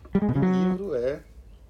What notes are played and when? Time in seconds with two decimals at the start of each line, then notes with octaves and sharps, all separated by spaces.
0.15 G3
0.22 G#3
0.29 B2
0.35 C#3
0.42 F#3